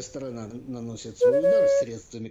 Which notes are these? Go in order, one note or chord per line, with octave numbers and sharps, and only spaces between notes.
B4
C#5
C#5